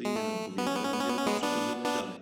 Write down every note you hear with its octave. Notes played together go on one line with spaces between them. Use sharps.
G#3
A3
B3
C#4
B3
C#4
B3
C#4
B3
C#4
G#3 B3
B3 D4
B3 D4